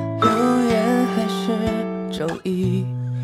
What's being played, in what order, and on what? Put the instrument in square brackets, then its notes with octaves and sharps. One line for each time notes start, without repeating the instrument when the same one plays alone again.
[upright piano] A2 A3 A#3 [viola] G4 D6 [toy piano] E6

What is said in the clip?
留言还是周一，